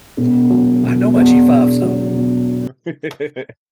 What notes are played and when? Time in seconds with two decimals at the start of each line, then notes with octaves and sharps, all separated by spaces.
0.17 E1
0.50 F#3
0.83 B2
1.16 E2
1.48 E1
1.82 F#3
2.14 B2